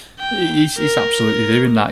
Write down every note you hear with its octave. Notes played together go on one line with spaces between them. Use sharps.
G5
A#4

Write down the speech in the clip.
He's he's absolutely doing that.